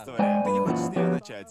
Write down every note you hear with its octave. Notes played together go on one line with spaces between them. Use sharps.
G#3 C5 D5 G5 G#5
G2 B4
F#2 A#2 E3 C4 F4 F#5
F3 F#3 B3 F#4 G4